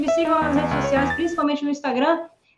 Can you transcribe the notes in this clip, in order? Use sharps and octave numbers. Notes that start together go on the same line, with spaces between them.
E5
D#4
E2
E2
C#2
C#5
E2
A6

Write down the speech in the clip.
Me sigam nas redes sociais, principalmente no Instagram.